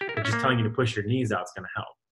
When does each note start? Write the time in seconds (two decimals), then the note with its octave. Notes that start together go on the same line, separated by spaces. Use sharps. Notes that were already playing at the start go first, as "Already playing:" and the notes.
0.01 G4
0.09 A#4
0.17 E4
0.25 C#4
0.33 A#3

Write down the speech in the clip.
that just telling you to push your knees out is going to help,